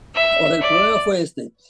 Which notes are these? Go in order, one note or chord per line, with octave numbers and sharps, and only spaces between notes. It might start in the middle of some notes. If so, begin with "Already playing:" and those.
E5
D5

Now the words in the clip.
Ahora, el problema fue este.